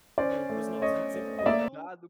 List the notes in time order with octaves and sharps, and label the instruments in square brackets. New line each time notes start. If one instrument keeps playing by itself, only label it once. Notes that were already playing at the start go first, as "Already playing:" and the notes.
[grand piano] C#4 [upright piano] C5 D5
[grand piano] A3
[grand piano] C#4 [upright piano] C#5 D#5
[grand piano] A3
[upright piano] D#5
[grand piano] A#3 [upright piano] D5 E5